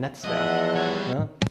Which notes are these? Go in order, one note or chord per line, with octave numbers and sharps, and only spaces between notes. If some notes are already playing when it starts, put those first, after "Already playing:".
E2 F3 D#5 E5 F#5
G3 C#5